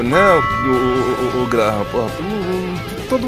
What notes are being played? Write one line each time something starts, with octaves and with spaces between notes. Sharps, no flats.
C#6 E6 B6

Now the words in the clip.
né, o, o, o, o Graham, porra, todo